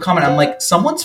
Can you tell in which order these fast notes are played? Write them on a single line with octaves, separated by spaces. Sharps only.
F5 F#5 C5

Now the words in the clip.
comment. I'm like, someone's